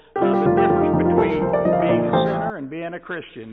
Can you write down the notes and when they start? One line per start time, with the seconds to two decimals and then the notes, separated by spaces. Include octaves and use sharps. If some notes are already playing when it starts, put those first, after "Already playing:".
0.16 G4
0.21 G3 F4
0.33 G4
0.46 F1 F4
0.57 G4
0.70 F1 F4
0.81 D#4
0.93 F2 D#4
1.06 F4
1.12 A#4
1.17 C2 A4
1.30 A#4
1.41 F3 C5
1.53 D5
1.65 F3 D#5
1.73 F5
1.80 D#5
1.89 A#2 D5
2.13 A1 C5